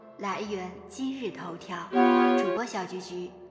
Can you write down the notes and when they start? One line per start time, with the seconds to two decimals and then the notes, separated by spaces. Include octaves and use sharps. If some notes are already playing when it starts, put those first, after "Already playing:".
1.94 B3 F4 G4 C#5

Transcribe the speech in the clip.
来源今日头条，主播小菊菊，